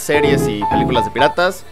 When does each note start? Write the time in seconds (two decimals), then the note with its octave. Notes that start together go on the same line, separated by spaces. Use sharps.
0.14 A4
0.23 D2 C3 E3 G#4
0.39 G#4
0.61 A5
0.71 D2 C3 E3 G#5
0.95 A5
1.18 A5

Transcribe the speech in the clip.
series y películas de piratas,